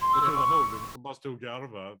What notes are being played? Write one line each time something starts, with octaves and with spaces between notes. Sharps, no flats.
C6
E6
C#6